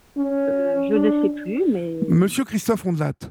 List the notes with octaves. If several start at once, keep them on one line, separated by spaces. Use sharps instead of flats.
C#4
D4